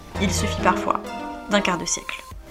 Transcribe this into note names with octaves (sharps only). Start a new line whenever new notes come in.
A1 F2 E3 C5 A#5 A6
A#4 D5 D#5 A5
G3 G#3 E4 F#4 D#5
B3 F5 E7
D4
E4 D#5 C#6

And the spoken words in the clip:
Il suffit parfois d'un quart de siècle.